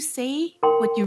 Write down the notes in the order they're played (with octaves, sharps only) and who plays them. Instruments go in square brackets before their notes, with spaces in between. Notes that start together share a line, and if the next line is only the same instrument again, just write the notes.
[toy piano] A#4 G5 C6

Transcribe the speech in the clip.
say what you